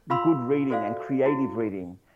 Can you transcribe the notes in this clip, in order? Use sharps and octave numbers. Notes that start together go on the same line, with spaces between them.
F4 G4 F5 B5 C6 E6
F#4 A4 C5 D5 E5 F5
E4 F#4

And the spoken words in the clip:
good reading and creative reading